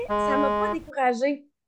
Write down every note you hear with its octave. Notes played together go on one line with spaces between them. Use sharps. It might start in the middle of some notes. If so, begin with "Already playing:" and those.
G#3